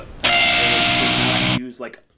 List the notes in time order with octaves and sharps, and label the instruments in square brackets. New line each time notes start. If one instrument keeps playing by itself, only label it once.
[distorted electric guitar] B1 F5